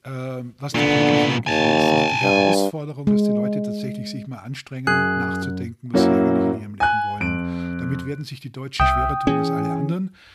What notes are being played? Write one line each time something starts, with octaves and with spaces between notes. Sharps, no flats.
A#2 D3 B3
D#2 G#5 A5
G2
G#3
F#2 G#4 F#6
F#2 A#3 C#4 E4 F#4
G#5 F#6
F2 D7
C2 E5 G5 D#6
E3 C#4 G#4